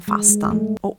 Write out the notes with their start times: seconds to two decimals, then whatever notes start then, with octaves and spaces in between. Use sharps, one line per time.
0.08 G#3
0.29 G#3
0.50 A3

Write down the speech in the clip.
fastan och